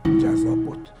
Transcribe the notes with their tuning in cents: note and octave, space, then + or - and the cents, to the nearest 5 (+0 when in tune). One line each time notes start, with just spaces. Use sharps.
E4 -25